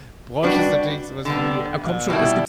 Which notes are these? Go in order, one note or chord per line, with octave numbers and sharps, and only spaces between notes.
G3 D4 F#4 B4
D3 G3 B3
B2 G3 B3 E4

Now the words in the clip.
Branche ist natürlich sowas wie. Ja, komm ähm, schon, es gibt